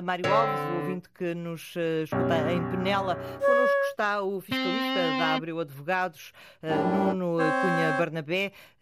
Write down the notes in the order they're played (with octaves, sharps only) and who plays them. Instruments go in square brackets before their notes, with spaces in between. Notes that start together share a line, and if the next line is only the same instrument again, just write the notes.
[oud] D3 C4 C#5
[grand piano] B1 F#2 G3
[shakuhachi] C#5
[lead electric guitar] C4
[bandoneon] F#2 A2 G3 D4
C4 C5 C#5